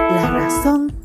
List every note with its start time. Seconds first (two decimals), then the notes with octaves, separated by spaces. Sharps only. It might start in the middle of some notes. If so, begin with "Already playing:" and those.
Already playing: E4 A4
0.23 E3 B3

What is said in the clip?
la razón